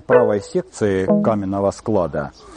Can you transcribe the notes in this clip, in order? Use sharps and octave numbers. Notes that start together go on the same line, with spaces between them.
A4 B4 D5 A5
E3 G#3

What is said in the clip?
правой секции каменного склада.